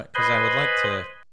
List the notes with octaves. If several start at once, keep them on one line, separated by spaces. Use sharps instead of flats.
B4 C5 D#5 G#5 B5 C6